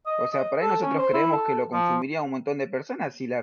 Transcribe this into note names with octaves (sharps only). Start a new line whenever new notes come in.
D#5
D#5
A4
C#4
C5
E4
A4
F3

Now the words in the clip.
O sea, por ahí nosotros creemos que lo consumiría un montón de personas y la